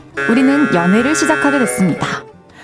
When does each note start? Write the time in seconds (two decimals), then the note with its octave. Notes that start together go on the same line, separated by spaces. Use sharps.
0.17 C#3
0.33 D3
0.49 C#3
1.64 B2
1.81 B2
1.98 C#3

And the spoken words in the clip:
우리는 연애를 시작하게 됐습니다.